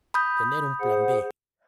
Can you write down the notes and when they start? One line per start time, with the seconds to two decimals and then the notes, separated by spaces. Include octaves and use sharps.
0.14 B5 D#6 G6
0.80 G#4 C5 F#5